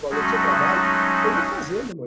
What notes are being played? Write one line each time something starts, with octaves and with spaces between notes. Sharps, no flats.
F#3 G#3 A3 C#4 D#4 F#4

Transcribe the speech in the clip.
valor do seu trabalho, eu vou fazer, meu irmão.